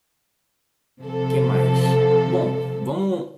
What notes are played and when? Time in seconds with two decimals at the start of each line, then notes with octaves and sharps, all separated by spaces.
1.01 C3 F3 A4